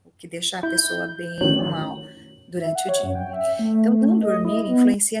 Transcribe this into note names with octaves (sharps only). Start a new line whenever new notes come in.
E4 G6
A1 D#3 F#3 F#7
E5
F#5
C#5
F#2
G5
E5
A3
A3
D#5
E4
B3